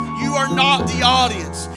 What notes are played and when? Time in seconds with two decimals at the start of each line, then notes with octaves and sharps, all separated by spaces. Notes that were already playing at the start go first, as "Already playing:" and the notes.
Already playing: D#2 C#6
0.21 D#2
0.50 F3
0.79 E2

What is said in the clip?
You are not the audience.